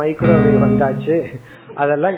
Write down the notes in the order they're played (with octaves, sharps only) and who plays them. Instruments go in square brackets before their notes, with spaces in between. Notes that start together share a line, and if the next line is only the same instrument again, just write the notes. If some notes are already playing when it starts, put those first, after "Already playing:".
[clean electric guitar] C#2 B2 G#3